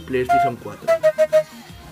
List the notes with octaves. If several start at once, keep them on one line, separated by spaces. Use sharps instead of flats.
F5
E5
D#5
D#5
D#5